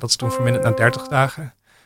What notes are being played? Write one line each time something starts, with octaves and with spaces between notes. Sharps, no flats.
C4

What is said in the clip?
Dat is toen verminderd naar 30 dagen.